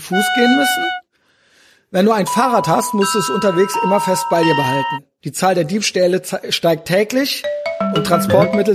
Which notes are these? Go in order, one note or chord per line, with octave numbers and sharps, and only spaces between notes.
F#5
B5
E6 G6 F7
A#5
A#5 A#6 F7 G7
D5
E5
G3
G#4
G3
C5
E5
E5